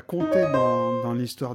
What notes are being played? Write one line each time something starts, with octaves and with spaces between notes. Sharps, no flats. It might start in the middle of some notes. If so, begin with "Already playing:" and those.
D#4
C#5
D#5
C5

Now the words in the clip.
compté dans dans l'histoire